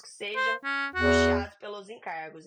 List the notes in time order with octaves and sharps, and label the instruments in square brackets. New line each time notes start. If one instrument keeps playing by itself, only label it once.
[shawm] C5
C#4
[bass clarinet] E2 [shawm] F#4